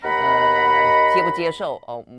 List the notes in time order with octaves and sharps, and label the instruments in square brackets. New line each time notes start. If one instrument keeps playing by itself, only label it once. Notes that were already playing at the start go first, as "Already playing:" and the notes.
[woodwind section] D#2 D#5 F#5 A#5 B5